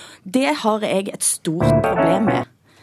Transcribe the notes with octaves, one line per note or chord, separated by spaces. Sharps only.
D2 A#2 E4 C5
A4 C#5 D#5 F5 G5
C#4 D#4 C#5 E5 F#5 A5
B2 B3 C#4 F4 F#4